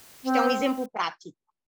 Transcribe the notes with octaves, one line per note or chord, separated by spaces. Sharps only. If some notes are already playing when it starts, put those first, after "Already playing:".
C4